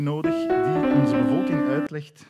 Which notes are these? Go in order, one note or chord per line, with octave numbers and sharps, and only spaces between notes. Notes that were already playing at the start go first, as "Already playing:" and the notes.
E4
F#4
D4
C4
D4
C4
D4